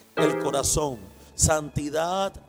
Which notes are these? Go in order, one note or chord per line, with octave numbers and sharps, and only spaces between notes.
E3 D#4 G4 G#4 A#4 C5